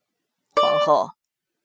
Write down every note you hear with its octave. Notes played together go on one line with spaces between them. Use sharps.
D5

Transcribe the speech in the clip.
：“皇后，